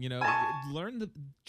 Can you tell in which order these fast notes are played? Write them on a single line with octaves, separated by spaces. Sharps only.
G#5 A5 C#6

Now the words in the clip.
You know, learn the